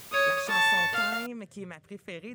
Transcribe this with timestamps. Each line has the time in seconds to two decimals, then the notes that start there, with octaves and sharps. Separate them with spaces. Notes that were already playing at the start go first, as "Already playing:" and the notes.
0.11 C#5 D#6
0.49 A5 C#6
0.93 F5